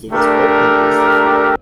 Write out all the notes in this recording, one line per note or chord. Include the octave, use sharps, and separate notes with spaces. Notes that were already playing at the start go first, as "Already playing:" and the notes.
A3 D4 G4 A#4